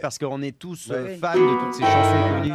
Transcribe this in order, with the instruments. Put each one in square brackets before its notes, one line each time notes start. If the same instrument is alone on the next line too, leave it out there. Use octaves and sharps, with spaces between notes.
[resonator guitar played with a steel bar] F#3 A#3 B3 [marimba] F#4
[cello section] G2 D#4 A#4 [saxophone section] D#3 E4 [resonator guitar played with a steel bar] A4 C5 G5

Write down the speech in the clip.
parce qu'on est tous euh, Ouais. fans de toutes ces chansons de Oh là comédie là.